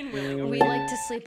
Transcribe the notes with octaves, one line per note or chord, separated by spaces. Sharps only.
C#3
A5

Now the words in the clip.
and willing. Over We here. like to sleep